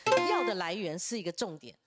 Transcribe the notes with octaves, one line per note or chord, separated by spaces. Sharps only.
A4
C5
F4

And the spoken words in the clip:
药的来源是一个重点。